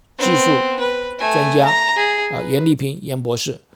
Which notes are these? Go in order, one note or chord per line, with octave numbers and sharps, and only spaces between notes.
B3 C4
B4
A3 G#5
A#5
G#4
B4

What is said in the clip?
技术专家啊严丽萍严博士。